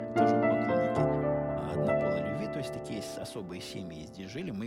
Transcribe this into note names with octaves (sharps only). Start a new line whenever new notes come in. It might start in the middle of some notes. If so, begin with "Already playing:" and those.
Already playing: A#2 A3 D4 D5 E5
A#2 A3 D4 F5
E5
C5
D2 D3 A3 C4 E5
D5
E5
D2 D3 A3 C4 D5
E5
D5